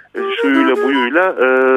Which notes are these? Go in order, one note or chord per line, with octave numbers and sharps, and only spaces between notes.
G4
A#4
E4
G#4
B5